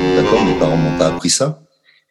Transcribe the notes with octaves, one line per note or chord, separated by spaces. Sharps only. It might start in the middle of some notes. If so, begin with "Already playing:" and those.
Already playing: F#2
G#2
G2
F#2
F2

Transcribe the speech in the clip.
D'accord, mes parents m'ont pas appris ça.